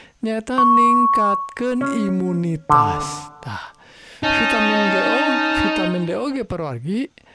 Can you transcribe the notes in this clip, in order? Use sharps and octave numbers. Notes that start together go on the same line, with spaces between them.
C#6
C#4
D3
C#4 D#4 A5